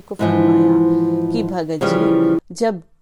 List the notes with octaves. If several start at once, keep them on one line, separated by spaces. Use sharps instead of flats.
G#2 E3 F3
C#3 E3 F3 G3